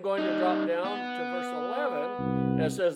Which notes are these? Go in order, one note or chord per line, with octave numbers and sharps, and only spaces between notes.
G3 D#4
B3
C2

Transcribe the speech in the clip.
going to drop down to verse 11. It says,